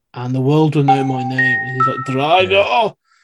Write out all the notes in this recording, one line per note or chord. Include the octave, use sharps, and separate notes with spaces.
G5
A#6
E6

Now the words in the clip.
and the world will know my name." And he's like, "Drago,